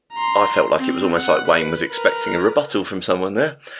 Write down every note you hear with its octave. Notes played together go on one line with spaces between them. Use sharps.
A#5 C6
C4
F#5
B4
A#4 B4